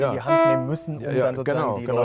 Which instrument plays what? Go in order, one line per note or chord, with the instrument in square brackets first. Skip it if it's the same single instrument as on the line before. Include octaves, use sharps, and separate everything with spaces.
[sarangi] E4